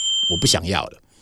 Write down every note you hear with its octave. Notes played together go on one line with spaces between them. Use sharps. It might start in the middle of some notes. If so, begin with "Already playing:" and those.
Already playing: G7